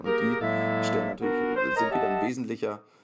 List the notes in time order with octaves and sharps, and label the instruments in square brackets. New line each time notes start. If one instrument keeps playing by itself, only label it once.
[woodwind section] A#3 G4 G#4 A#4
A2 F#3 G#3 A#3 A4 E5
B3 D4 F#4 A#4
C5
A#4 C#5 D#5 A#5
G4 D#5 E5 F#5 A5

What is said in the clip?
Und die stellen natürlich, sind wieder ein wesentlicher